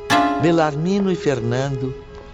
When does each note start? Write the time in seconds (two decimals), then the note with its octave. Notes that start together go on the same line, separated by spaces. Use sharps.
0.10 C#4 D4 F4 E5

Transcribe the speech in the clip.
Belarmino e Fernando